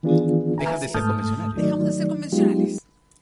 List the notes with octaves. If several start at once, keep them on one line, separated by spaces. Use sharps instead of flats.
D#3 E3 B3 D4 F4 G#4
B4 E5 G#5 A#5
G#2 A3 A5 D#6 F6 G6
D#3 F#3 A3 D#4 D5
F#3 G#3 B3 D#4 F4 G4